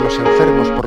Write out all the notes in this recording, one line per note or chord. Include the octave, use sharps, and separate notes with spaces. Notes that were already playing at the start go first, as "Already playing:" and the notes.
Already playing: C#4 G#4 A#4
A#3 G#4 A#4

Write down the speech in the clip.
los enfermos, por